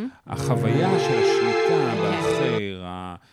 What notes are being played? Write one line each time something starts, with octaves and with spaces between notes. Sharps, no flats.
A#2 C#3
F4 G4 A4 G#5 E6 C7
E3 A4 B4 D5 D#6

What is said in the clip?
החוויה של השליטה כן. באחר, ה-